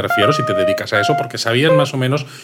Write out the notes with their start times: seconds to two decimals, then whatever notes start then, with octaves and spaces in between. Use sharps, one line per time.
0.10 F5
0.22 D#5
0.95 F5
1.69 C5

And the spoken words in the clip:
refiero, si te dedicas a eso, porque sabías más o menos